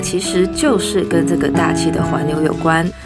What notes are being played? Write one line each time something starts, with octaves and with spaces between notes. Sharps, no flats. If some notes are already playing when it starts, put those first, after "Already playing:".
Already playing: F#3
E4
G#3
C#3
E3
E3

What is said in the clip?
其实就是跟这个大气的环流有关。